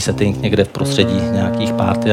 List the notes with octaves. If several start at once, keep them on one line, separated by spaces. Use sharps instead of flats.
C2
C#3
A#2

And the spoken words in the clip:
setting někde v prostředí nějakých párty